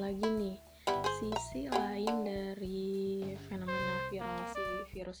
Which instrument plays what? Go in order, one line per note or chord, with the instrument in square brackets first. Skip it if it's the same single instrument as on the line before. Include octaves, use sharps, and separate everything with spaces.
[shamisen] E4
G3 B3 E4
G#4 C5
E5 A#5
B3 G4 G#4
D3
[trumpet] C5
A#3
D5